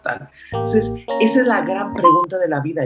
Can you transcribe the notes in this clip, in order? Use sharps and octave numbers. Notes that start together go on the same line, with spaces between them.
A1 A#3 G4
A#3 C#4 A#5
C6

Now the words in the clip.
Tal. Entonces, esa es la gran pregunta de la vida.